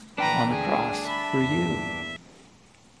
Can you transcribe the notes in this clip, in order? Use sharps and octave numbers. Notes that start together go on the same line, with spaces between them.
A#1 D3 E3 D4 B4 G5 A#5
D2 G#4
E5 A5 B5
E2 G2 A#2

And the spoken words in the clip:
on the cross for you.